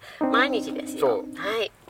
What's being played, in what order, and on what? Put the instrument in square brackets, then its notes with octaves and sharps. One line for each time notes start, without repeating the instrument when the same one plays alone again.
[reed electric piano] C4 D4 D#4